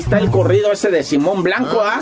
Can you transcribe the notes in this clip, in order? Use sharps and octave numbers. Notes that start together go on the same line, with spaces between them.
B2
G3
F#3
A#2
A2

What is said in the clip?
está el corrido ese de Simón Blanco, ¿ah?